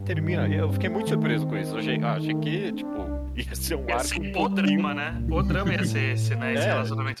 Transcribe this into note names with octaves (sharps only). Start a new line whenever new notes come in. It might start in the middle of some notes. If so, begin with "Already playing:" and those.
Already playing: G2
D#3
G2
C4
A3
D#3
C4
D#3
A3
D#3
A3
C4
D4
C2
C2
C2
D4
C2
G3
G3
D4
A#2
C2
G3
A2
A2
A2
A#3
A2
A2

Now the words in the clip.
termina. Eu fiquei muito surpreso com isso. Eu achei, ah, achei que, tipo, ia ser um Ia arco ser um o pouquinho... drama, né? O drama ia ser esse, né? Esse É, relacionamento